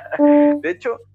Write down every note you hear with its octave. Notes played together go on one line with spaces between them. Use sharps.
D4